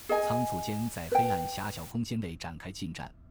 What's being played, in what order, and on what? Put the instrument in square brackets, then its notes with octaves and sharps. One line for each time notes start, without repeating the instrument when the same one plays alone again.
[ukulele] G#4 D#5 G#5
B4 G5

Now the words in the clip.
仓促间在黑暗狭小空间内展开进战，